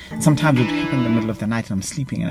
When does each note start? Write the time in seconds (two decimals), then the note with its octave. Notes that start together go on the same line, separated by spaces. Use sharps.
0.11 E3 A3 D4 B6
0.58 E3 A#5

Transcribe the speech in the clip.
And sometimes it would happen in the middle of the night and I'm sleeping and